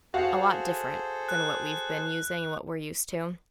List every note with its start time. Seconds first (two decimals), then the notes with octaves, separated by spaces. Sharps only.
0.14 F#4 G#4 A4 C5 F5 F#5
1.29 F#6